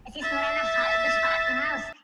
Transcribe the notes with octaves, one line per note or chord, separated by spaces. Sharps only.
E5 A6